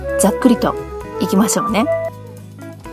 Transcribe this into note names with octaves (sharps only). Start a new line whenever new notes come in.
C#5
B4
G#4
A4
A4
D6
E5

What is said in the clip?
ざっくりといきましょうね。